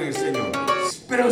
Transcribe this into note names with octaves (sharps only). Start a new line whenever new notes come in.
G4
D5
C#4
F#4 C#5 D5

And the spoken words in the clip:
el Señor. Pero